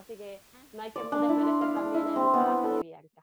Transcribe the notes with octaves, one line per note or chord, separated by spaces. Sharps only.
D5
D4
E4
C6
F5
D4
E4
C4
B3
A4